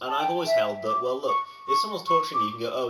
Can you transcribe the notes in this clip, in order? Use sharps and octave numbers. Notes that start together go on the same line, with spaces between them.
A5
G5
E5
D6
C#6
C#6
C#6
D6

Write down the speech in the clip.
And I've always held that, well, look, if someone's torturing you, you can go, oh